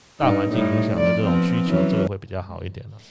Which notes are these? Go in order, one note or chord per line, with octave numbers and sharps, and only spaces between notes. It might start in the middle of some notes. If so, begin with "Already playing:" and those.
G2 D4 D#4
A2 G3 D#4
F2 D5
F3 B3 C4
E3 F#3 C#4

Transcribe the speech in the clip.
大环境影响的这种需求，这个会比较好一点了。